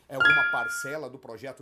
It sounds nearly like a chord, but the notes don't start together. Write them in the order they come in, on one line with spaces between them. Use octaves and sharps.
F6 G#6 D7